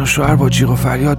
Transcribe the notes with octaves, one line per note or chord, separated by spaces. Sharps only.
B2 F3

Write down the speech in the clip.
و شوهر با جیغ و فریاد